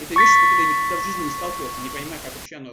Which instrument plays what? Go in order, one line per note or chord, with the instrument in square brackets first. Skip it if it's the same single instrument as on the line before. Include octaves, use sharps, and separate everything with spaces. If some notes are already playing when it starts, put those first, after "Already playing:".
[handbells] C#6 A6 B6